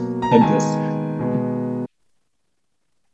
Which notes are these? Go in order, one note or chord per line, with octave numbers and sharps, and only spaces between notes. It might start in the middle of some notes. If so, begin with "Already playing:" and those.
Already playing: B2 F#3 A#3
A#5
A5
D#3 G#3 B3 G#5
B2 G#3 B3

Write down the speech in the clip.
dann das.